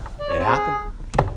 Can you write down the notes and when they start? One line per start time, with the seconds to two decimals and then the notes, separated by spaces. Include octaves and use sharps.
0.19 D5
0.28 C#5
0.37 C4
0.47 G#4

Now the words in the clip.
It happened.